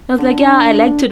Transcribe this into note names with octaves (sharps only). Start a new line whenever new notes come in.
D3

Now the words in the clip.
I was like, yeah, I liked it.